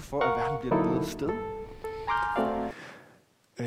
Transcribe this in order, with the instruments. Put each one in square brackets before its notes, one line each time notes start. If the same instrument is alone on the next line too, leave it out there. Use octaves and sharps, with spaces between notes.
[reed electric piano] A#4 F5 F#5 C#6
D3 F#3 A#3 D#4 E4 A4
G2 A4
A4
G#5 A#5 C6 D6 F6 G6
A3 C4 F#4 D5 F5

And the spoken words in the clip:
for, at verden bliver et bedre sted. Øh,